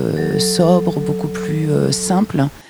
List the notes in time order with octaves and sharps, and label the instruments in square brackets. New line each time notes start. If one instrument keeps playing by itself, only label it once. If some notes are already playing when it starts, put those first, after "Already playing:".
[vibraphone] F#3 A4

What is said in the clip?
sobre, beaucoup plus simple